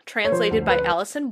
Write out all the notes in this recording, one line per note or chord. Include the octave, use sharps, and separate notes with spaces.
C#5
F3 C5
D2
B4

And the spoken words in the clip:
translated by Alison